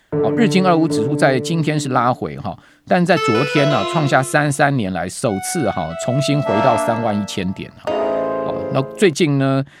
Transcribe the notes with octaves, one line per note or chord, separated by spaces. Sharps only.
D3
D3
A4
B4
E5
F4
F#5
E5
A#3 D4 E5
A1 D#4 E4 G#4 C5 F5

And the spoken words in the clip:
好，日经二五指数在今天是拉回哈，但在昨天呢，创下三三年来首次哈，重新回到三万一千点啊。哦，那最近呢，